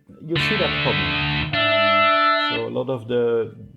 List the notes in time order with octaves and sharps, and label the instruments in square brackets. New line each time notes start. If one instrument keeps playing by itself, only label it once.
[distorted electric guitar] D3 A3
[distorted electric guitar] D4 [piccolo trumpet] E5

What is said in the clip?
you see that coming. Um, so a lot of the